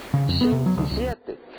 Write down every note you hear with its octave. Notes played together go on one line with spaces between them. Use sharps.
C#3
F2
B3
C3
F#3
D2
C#2